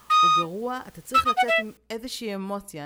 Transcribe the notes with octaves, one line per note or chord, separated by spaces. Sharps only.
D#6
E6
D#6
F#5
E5